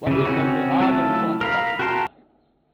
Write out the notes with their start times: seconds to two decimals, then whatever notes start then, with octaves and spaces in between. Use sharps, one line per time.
0.07 C#3 E3
0.25 C4 C#4 F#4
0.80 F#3 A3 E4 F4 A5
1.41 A#4 F5 B5
1.79 F#4 G4 A#4 A5 C6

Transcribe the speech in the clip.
में हाथ और वो बहुत बुरा ठिकाना है।